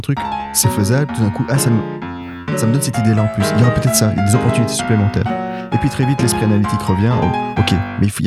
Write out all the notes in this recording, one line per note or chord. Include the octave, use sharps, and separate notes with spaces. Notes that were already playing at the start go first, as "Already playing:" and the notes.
C#2 A#5
A5
G#5
A5
B2 F#3 A#5
D#2
D3 F3 G#3
F2
D3 F#3
A1 F5
E5
G2 D#3 G#3 E5
D#5
D2 E5
F5
C3 D#3 G#3
E5
B1 F5
A#2 F#3 F#5
G#1 G#5
G#5
G#2 F3 G#3
G#5
C#2 C6
A#5
B2 G#3 A5
G5
G#5
G1 G5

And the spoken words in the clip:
truc, c'est faisable, tout d'un coup, ah, ça me, ça me donne cette idée-là en plus. Il y aura peut-être ça, il y a des opportunités supplémentaires. Et puis très vite, l'esprit analytique revient, ok, mais il,